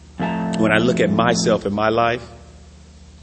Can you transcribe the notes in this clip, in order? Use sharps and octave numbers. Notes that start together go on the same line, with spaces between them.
F2 A2 A3 A5 A#5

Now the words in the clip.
when I look at myself in my life,